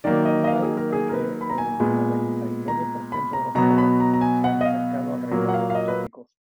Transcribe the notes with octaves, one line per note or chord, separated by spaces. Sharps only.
D#3 F#3 A#3 D5
D#5
D#5
F5
G#4
A#4
G#4
A#4
B4
B5
A#5
G#5
A#2 G#3 B3
A#5
B5
A#5
B2 F#3 B3 A#5
B5
A#5
A#5
G#5
F#5
D#5
F5
A#2 F#3 A#3
F#5
F5
F5
D#5
B4